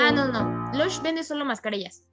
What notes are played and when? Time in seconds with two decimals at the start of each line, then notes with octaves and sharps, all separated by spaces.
0.09 A#1
0.39 A#1